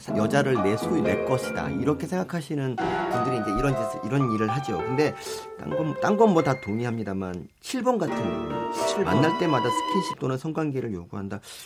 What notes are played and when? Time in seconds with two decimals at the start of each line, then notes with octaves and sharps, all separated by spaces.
0.09 G#1 D#2 G#3 E5
0.55 D#5 F#5 G#5 D6
0.81 E2 F3 A3 E4 B4
1.02 F#4 G#4 A#4 C5 D#5 D7
1.41 D2 B4 F6 D7
1.61 F2 C#3
2.78 G2 E3 F#3 F4 F#4
3.11 D#5 F#5 D#6
3.70 C5 E5
4.20 D6
4.48 G5
4.79 A4
5.26 A4
5.71 C5
6.39 C7
8.07 D#3 A#3 E4 F4 G4 A4 D5 E5
8.50 D4 A#4 A#5
8.77 G3 B3 E4 F#4 G4 A#4 D5 E5
9.07 D4 E4 A#4 E5 B5
9.45 D#4 E4 B4 C#5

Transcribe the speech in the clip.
여자를 내 소유 내 것이다 이렇게 생각하시는 분들이 이제 이런 짓 이런 일을 하죠. 근데 딴 건 딴 건 뭐 다 동의합니다만 7번 같은 경우 7번? 만날 때마다 스킨십 또는 성관계를 요구한다.